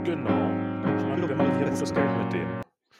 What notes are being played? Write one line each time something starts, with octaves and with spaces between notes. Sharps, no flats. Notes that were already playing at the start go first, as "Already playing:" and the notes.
Already playing: G#2 F#3 C4
G#2 F#3 C4
G#2 F#3 C4
G#2 F#3 C4
A#2 F#3 C#4